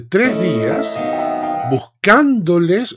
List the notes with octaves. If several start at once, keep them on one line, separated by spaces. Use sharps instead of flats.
A3 C#4 E4 D#5
D#5
E5
C3 D#3 F#3 B3 D#5 F5
G5
E5 F#5
F5 G5
F#5